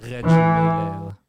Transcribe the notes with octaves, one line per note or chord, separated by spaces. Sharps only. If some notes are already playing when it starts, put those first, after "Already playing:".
E3